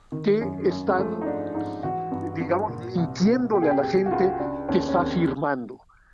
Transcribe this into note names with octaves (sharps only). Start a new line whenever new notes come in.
D#3
F#2
F#2
G#3
F3 A3
D#4
G#2 D4
G#2 D#4
E3 F#4
G2
G2
A#2
C2
C2
B2 G4
G#4
G4
C#2 G4
F#4
C#2 F4
C#3 D4
D#2 C#4
C#4
D#2 C4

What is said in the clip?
que están, digamos, mintiéndole a la gente que está firmando.